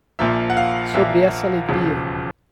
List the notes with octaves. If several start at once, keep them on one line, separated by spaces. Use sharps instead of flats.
A#1 A#2 F3 A#3 E5
F#5
F5
A#1 A#2 F3 A#3 E5
E1 D#2 C#3 F3